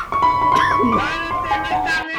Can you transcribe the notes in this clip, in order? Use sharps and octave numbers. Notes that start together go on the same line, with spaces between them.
C#6
B5
B5
C6
C#6
D6
C6
G#5
F#5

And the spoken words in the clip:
¡Ya vete, güey, también!